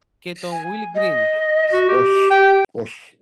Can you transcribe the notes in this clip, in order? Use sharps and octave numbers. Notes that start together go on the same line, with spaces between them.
G#5
D#5
F#4
G4
G4 G5